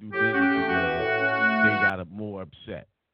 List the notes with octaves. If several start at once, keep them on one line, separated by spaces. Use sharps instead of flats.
A2 G4
C#4 F#4
G4
A3
F#4
E3
A2
C#4
A3
E3